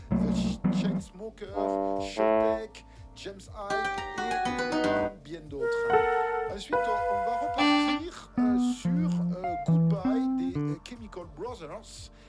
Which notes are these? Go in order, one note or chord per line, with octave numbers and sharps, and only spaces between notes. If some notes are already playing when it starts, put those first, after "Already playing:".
C2 F#3 A3 A#3
E3 F#3 G3 B3
G2
A2
G4
G5
A#5
F#4
G#5
B3
B4
D#4
G2
A#4
A4 F#5
B4 F5
D4 G5
B3
F3
F5
E3
C4
D3